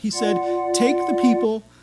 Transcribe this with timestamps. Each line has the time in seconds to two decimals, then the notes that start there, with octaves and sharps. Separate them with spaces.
0.14 F4 D5 F#5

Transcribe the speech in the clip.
He said, Take the people,